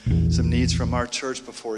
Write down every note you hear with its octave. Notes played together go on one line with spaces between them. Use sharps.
A#1 E2